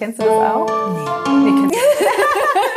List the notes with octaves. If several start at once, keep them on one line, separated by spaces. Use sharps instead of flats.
A3
D5
F4
C#4